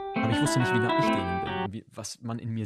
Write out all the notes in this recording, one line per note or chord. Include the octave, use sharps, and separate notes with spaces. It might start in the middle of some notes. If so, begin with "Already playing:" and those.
Already playing: G4
A3 C4
D4
E4
F#3 F#4
E4
A3 C4
G4
F#3 G4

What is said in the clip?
aber ich wusste nicht, wie nah ich denen bin und wie, was man in mir